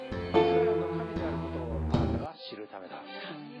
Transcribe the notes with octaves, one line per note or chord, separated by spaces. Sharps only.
F2
E3 F4 A4
E2
D#2
A2 E3 G3